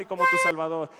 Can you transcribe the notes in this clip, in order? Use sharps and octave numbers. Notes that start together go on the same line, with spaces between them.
C5